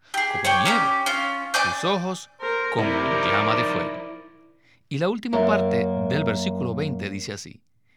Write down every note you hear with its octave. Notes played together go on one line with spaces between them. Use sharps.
G4 G#4
C#5 D5 G5
C#4 G4 D6
C#4 F4
D5 G#5 D6 G6
A#4 C5
C3 E4 A#4 D5
F3 D#4
F#2 A#3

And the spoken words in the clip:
como nieve, sus ojos como llama de fuego. Y la última parte del versículo 20 dice así,